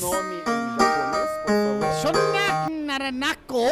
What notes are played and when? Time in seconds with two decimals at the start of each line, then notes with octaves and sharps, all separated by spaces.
0.12 D#4
0.46 A#3
0.79 D#4 G4 A#4
1.13 D#4
1.48 G#3
1.81 D#3
2.14 D#3 G#4 C5
2.48 D#3